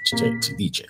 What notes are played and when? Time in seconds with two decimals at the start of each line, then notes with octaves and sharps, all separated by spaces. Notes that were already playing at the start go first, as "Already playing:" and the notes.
Already playing: B6
0.12 A#2 A#3